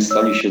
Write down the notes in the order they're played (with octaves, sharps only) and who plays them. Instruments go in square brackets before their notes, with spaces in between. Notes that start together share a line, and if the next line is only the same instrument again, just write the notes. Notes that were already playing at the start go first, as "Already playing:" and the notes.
[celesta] C#5 E6